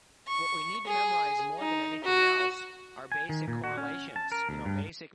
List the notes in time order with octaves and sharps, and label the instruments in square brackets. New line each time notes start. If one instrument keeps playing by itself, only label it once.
[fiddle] C#6
G#4
D#4
F#4
[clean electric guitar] G#5
D#3
A#2
F#4
C#4
A5
A#4
D2
G2